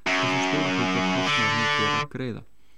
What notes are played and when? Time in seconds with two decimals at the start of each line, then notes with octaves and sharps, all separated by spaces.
0.07 F#2
1.26 D3